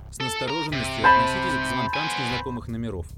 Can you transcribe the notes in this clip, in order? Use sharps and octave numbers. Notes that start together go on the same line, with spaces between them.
A4
A#4 A#5
C3
C5 A5 B5
B3 G#5